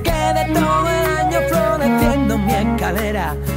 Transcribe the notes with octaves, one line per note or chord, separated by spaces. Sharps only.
F#5
D#4
C#6
F#4
F#5
C#5
E5
A#3
C#4
G5
A#3